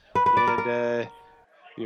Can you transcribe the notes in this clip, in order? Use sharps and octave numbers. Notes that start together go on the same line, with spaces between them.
B4
B4
D5
A#4
A#4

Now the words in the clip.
and uh, you